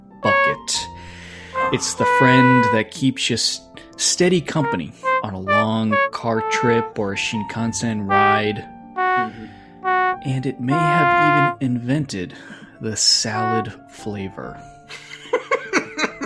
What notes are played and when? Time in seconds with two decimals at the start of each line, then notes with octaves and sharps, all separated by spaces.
0.24 C#5
1.55 C5
1.99 B4
4.61 A#4
5.05 C5
5.48 D5
5.92 C#5
6.35 A4
8.10 G4
8.97 F#4
9.85 F#4
10.72 F4
13.34 F#4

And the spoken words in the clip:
bucket. It's the friend that keeps you s- steady company on a long car trip or a Shinkansen ride. Mm-hmm. And it may have even invented the salad flavor.